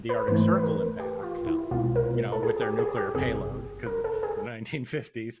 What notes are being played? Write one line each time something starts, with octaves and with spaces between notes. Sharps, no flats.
B4
G#2 E3 A3 C5
B4
A#4
G4
F4
E4
C2 B2 G#3 F4
A#4
A4
G#4
G4
G#4
G4
G1 F2 C3 G#4
A#4
A4
G#4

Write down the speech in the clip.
the Arctic Circle and back. Yeah. You know, with their nuclear payload because it's the 1950s.